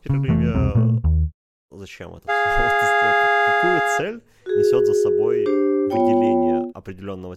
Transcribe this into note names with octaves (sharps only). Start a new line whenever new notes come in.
C#3
F1 E3 A3
E1 C2 C3
A#2 A3
D#2
G#4 F5
F#4 G#4
D4 G4 C5
B3 F4 C#5 G5